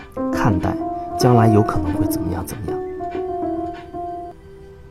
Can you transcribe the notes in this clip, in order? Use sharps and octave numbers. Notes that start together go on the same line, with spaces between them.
C4
E4
D#4
E4
F4
F4
F#4
F4
E4
D#4
D4
D#4
E4
F#4
F4
F#4
F4
E4
F4
F4